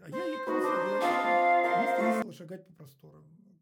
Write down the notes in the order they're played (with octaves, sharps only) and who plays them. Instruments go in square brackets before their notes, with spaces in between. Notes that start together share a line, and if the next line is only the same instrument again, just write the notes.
[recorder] C5
[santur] D#4 B4 [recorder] F#4
[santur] D4 [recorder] C5
[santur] C4 D#5 A5 [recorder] F4 [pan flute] F5
[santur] A#4 [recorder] C5
[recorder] A3 [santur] F4